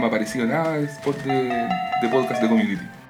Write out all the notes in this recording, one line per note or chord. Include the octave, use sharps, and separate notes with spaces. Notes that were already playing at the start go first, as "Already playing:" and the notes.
Already playing: E5
F#5
F5
F#5
F#5
E5
D#5